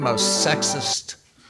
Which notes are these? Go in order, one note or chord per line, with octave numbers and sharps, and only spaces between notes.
G3 A4
G3
A2
G3
G5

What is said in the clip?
most sexist,